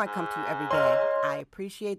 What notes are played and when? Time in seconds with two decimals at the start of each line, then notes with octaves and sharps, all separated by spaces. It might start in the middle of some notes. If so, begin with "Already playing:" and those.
0.06 G#2
0.71 C#5 D#5 C6 F6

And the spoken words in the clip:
I come to you every day. I appreciate